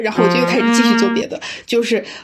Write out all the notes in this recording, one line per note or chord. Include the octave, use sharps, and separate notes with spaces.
F3
A#3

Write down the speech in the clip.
然后我就又开始继续做别的，就是